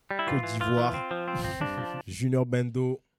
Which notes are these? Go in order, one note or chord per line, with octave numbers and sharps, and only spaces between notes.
G3
E4
E3 F4
E3
E3 F4
E3
C4
F3
C4
C4
G2 D4
F3